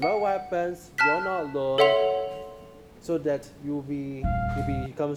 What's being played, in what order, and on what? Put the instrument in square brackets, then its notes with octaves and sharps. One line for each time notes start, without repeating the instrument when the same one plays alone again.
[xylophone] F#5
A5 F6 F#6 B6
A4 C#5 E5 F#5 C6 F7
[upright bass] D#1 [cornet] F5